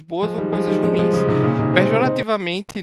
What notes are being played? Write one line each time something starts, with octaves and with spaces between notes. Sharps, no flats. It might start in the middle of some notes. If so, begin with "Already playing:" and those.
F3 G#3
D#3 G3
F3 G#3
D#3 G3
F3 G#3
G3
F3 G#3
C#3 F3
C3 D#3
A#2 C#3
C3 D#3
G#3 C4
C4 D#4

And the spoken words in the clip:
boas ou coisas ruins. Pejorativamente